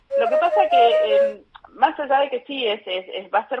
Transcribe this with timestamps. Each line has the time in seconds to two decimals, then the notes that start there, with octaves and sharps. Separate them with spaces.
0.12 C#5
0.24 F5
0.31 D#5
0.43 F5
0.51 D#5
0.70 F5
0.90 D#5
1.09 C#5